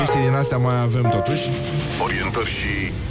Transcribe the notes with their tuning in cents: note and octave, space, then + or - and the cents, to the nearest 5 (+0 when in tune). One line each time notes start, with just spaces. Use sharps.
G#4 +0 B4 -45
F4 +0 D5 +0